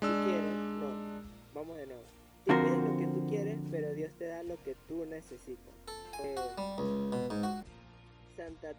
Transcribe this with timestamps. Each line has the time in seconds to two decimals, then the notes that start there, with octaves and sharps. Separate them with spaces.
0.02 G#3 D4 E6
2.49 D3 F3 C4 F#4 A#4
5.88 A4
6.13 G#5
6.37 F#4
6.58 G3
6.78 C#2
7.12 B2
7.30 G#2
7.43 F#4